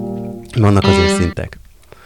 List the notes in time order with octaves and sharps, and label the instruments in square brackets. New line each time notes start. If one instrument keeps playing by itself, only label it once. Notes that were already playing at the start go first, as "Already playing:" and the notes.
Already playing: [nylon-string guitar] A#2 G3
[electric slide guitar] G3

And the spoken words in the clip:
vannak azért szintek.